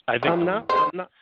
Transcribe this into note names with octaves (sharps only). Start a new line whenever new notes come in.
E3
C5